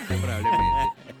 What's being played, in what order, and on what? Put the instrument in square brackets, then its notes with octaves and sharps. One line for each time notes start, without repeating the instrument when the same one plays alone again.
[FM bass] F#2
[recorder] A#5
[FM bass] F#1